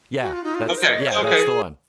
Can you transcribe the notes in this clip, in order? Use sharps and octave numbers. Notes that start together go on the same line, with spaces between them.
F#4
F4
D#4
F4
A#4
C5
D#5
C#5
C5
G#4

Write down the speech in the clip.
Yeah. That's Okay, Yeah. okay. That's the one.